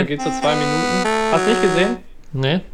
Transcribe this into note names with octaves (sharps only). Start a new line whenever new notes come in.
C4
C4
B3
A3
F#3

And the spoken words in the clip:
So, geht so zwei Minuten. Hast nicht gesehen? Nee.